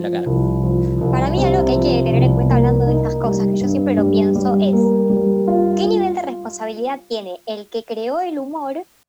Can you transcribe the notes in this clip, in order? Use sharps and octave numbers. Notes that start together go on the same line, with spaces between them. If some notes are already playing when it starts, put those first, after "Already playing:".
Already playing: F3
C2
F3
C2
C3
F3
C2
A#3
D#4
G3
G2
G3
G3
A#3
G3
F4
F4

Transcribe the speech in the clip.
la cara. Para mí algo que hay que tener en cuenta hablando de estas cosas, que yo siempre lo pienso, es qué nivel de responsabilidad tiene el que creó el humor